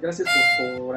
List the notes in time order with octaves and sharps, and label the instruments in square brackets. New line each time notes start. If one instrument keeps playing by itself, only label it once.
[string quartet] F5